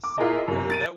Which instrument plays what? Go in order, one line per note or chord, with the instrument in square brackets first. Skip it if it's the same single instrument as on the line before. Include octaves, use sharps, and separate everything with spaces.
[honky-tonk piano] D6
E4 F4 G#4 A#4 D#5
F#2 C3
A6 D7 D#7